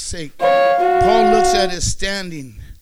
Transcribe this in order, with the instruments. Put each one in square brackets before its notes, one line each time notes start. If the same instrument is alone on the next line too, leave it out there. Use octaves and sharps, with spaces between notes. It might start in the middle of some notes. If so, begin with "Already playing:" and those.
[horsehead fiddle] C#5 [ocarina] F5
[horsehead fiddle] F#4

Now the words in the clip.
sake. Paul looks at his standing